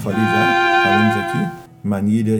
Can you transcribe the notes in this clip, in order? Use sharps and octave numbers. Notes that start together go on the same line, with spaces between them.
F4 G5